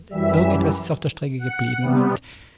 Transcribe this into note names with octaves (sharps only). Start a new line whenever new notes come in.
F#2 E3 G3 E5
F#5
C3 G3 B3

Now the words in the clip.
irgendetwas ist auf der Strecke geblieben. Und